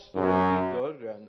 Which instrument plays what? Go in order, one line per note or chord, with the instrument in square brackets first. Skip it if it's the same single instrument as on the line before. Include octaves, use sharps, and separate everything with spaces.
[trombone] F#2